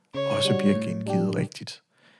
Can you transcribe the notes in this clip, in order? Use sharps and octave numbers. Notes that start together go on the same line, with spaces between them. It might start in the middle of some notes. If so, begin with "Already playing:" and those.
C#3 C#5
G3 D4 F#4
A2
G3 D4 G4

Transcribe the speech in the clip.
også bliver gengivet rigtigt.